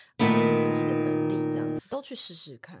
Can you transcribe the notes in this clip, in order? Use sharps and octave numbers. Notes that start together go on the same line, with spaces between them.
A#2 D#3 A3 B3